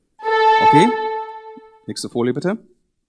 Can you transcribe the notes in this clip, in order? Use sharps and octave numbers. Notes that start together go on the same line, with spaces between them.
A4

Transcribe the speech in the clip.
Okay? Nächste Folie bitte.